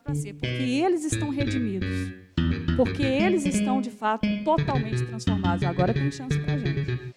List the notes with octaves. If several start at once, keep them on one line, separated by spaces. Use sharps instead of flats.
D3
B2
A2
A2
G#2
F#2
E2
F#2
E2
F#2
A2
G#3
F#3
G#3
G#3
D3
B2
C#3
B2
F#2
F#2
C#3
C#3
B2
C#3
D3
D3
C#3
C#3
B2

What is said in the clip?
para ser, porque eles estão redimidos. Porque eles estão, de fato, totalmente transformados. Agora tem chance para a gente.